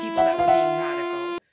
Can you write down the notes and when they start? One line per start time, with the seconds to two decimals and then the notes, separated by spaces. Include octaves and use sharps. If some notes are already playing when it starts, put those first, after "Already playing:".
Already playing: E4
0.17 E5 F#5
0.33 F4
0.39 F5
0.48 E5 F#5